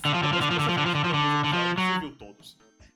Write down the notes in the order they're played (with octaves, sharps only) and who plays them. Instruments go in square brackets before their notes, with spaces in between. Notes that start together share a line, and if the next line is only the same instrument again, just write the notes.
[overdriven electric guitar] D3
F3
D3
F3
D3
F3
D3
F3
D3
F3
D3
F3
D3
D3
F3
F#3